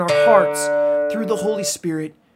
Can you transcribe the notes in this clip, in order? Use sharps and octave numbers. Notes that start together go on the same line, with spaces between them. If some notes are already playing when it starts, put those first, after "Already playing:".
D3 A#5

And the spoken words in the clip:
our hearts through the Holy Spirit